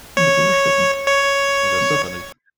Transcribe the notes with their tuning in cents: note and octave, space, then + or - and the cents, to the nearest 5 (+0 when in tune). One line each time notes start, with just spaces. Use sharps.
C#5 -5
C#5 +5